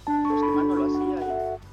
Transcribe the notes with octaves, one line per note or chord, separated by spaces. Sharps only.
D4 A5
C#6
A4
B5
D4
B5
F#4 C#6
F#5
F#4
A4 F#5
E5